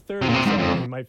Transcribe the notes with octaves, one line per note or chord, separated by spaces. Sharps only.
C3
A#2
C3
G#2
F2